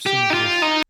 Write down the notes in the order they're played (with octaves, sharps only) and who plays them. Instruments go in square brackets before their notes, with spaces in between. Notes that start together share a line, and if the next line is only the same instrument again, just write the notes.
[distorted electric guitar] G4
D#4
F4
D#4